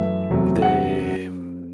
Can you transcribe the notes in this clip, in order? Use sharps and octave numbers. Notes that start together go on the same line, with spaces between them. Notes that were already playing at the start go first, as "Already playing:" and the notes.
Already playing: F#2 E3 A3 E5
E2 C3 F#3 A3
F#5